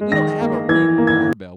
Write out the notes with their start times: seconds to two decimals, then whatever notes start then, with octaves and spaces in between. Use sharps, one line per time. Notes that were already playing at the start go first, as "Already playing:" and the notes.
Already playing: G#3
0.12 D#3 A#6
0.41 A#3
0.69 E3 G#6
0.98 A#3
1.07 G#6